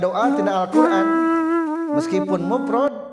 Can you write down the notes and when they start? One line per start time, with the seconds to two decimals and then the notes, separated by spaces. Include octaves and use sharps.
0.22 C#4
0.34 D4
0.73 D#4
0.86 F4
0.90 E4
1.67 D#4
1.76 E4
1.88 D4
2.01 E4
2.14 D4
2.27 D4
2.39 C#4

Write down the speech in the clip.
doa tina Al-Qur'an meskipun mufrad